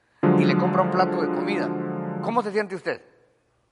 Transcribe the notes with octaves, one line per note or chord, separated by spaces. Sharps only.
D3 F3 F#3 G#3